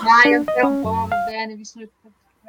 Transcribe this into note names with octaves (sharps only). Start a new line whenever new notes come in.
D4
D#5
C#4
F#2
F5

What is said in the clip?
Dai, ancora un po', va bene, visto che...